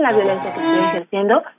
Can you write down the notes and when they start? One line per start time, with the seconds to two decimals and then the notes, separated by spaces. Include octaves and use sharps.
0.09 C3
0.25 C3
0.42 A#2
0.58 D3 E4
0.74 E3